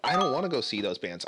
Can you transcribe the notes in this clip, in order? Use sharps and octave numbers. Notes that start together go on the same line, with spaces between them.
F#5
D#6
D6